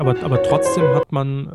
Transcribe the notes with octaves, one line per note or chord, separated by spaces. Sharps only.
F#4
C#5
C#5
C5
B4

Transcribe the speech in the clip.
Aber, aber trotzdem hat man.